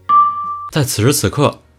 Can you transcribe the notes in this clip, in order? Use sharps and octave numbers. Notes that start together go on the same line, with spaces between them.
D6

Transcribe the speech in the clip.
在此时此刻，